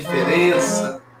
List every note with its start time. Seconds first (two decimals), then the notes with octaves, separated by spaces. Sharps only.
0.05 F3 B4 D#5
0.19 F#3 A#3 E4
0.53 C3 G#3 A3 C5
0.67 F3 G#3